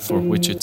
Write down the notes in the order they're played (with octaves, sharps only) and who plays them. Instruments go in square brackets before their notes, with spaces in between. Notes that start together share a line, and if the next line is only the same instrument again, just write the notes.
[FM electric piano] F3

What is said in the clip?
for which it